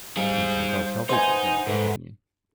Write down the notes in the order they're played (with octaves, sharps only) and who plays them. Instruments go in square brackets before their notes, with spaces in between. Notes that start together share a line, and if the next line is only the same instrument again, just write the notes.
[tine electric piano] G3 F5 [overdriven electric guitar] D#4 G#4 [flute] C5
[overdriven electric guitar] D#4 [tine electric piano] B4 E5 G6 [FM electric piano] C5 G#5 [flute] F#5
[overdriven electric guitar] G#2 [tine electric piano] A4 B4 E5